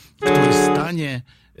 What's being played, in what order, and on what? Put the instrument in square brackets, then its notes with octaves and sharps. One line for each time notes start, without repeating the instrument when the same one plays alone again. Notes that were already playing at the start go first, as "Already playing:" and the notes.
[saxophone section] D3 F#3 G#4